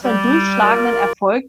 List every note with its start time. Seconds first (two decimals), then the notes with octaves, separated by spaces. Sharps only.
0.03 G3
0.61 F4 G4 A#4 D5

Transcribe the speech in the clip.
für einen durchschlagenden Erfolg